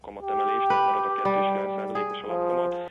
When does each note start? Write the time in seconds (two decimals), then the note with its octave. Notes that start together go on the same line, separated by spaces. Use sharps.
0.22 G4
0.70 B4
1.25 G3
1.95 G#4
2.29 F3